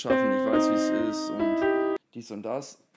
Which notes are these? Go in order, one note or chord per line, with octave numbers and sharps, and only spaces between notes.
C4
D#4
E4
G4